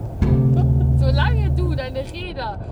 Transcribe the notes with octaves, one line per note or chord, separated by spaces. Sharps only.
D2 C3